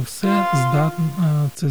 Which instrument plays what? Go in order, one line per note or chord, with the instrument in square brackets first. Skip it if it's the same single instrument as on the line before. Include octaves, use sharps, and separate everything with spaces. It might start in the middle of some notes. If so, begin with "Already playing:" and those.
[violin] F4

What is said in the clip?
все, здат... це